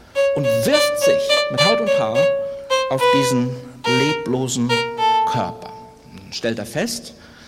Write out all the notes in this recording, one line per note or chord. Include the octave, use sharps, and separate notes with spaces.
C#5
C#5
D5
C#5
D5
D5
C#5
C#5
C5
B4
A#4
A#4
A4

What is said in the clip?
und wirft sich mit Haut und Haar auf diesen leblosen Körper. Dann stellt er fest,